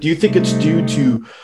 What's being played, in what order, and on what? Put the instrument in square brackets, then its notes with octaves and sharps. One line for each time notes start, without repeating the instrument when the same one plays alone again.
[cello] C3 G3 [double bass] A3 D#4